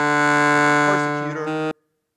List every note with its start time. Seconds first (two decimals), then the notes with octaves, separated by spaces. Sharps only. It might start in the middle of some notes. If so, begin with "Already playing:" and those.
Already playing: D3
1.46 D#3